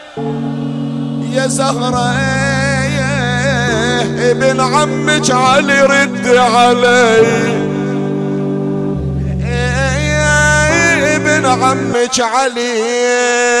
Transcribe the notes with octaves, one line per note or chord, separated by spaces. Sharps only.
D3 A#3 C#4
E2 C#3 G3 B3
D3 A#3 E4 G4
B2 G3 B3
D3 G3 B3 D4 G4
D2 C#3 F#3
A#2 F#3 C#4 E4 G4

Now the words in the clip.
يا زهرة ابن عمك علي رد علي. ابن عمك علي